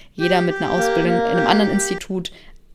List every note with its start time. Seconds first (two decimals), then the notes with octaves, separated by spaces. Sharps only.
0.20 G4
0.49 G4
0.77 A#3
1.06 A#3
1.35 G4
1.62 G4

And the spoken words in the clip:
jeder mit einer Ausbildung in einem anderen Institut